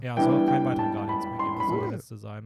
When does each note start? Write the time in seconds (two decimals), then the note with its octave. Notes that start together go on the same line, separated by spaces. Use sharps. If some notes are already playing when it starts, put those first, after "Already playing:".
0.17 E3 G3 B3 D4 G5
0.48 G5
0.79 A5
1.09 B5
1.39 C6
1.60 B5